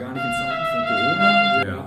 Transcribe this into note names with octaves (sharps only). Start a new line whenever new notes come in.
F5
E5
F5
F5